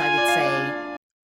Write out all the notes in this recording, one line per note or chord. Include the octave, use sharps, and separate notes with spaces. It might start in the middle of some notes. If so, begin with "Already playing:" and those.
Already playing: F4 F5 G#5
D5
F5
D4 D5